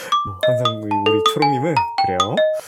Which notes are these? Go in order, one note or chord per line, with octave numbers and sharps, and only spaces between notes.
D6
D#5
D#6
A5
A4
D#6
G#5
A#5
G5
D#6
D#5